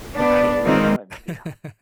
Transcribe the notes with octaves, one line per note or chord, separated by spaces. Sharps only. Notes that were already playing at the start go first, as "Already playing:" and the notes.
B3 D4
D#3 G#3 A#3 C4 D#4 F4